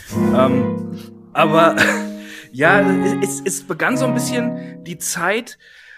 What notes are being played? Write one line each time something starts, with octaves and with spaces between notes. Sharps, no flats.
G#2 F3 A#3 F4 B4
G#3 D#4 A#4
C#3 F#3 C#4 G#4
C#3 F3 B3 D#4